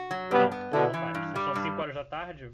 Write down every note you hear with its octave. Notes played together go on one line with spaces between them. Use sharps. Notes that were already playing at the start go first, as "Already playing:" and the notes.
Already playing: F#4
F#3
G2 G3 B3
B3
B2 D3 E4
E3
G2
G3
G2